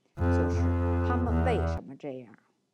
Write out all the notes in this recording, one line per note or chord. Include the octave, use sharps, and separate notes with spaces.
F2
F2
E2